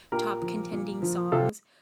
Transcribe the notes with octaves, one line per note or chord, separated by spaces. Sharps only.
A#2 G4 A#4
F3
A#2
F3
C3 F4 A4